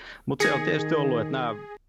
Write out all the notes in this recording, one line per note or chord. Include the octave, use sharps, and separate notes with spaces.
D#3 G#4 G#6 A#6 C#7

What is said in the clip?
Mutta se on tietysti ollut, että nämä